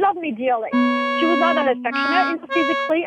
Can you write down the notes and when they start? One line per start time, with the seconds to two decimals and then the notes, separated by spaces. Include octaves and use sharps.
0.73 B3 C#5
1.93 C#4
2.51 C#5